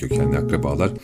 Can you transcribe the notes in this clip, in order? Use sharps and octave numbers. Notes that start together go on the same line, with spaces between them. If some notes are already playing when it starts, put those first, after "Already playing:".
B2 A3 G#4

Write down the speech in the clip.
kökenli akrabalar